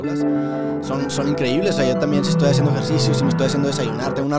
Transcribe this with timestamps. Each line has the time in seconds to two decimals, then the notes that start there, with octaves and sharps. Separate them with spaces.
0.03 D3 D4
0.20 A3 C4 G4
0.35 D3
0.52 A3 C4 G4
0.68 E2
0.84 D3 G3 B3
0.99 E2 C4
1.15 D3 G3 B3
1.31 E3
1.47 B3 E4
1.62 E3 G3
1.79 B3 E4
1.95 B2 F#3
2.11 F#3 G3 B3
2.26 B2 E3
2.43 F#3 B3
2.48 C3
2.58 A2 D3
2.74 G3 B3
2.90 A2 C3
3.06 C3 G3 B3
3.22 G2 E3
3.39 D3 G3
3.54 G2
3.70 D3 G3
3.86 E2 F#3
4.01 B2 G3 C4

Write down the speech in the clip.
hablas, son, son increíbles. O sea, yo también si estoy haciendo ejercicio, si me estoy haciendo desayunar, tengo una